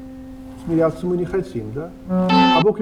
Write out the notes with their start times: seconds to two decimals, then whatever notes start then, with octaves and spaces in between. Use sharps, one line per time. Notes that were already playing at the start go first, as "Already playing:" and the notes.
2.07 F#3
2.30 C4 A4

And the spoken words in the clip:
Смеяться мы не хотим, да? А Бог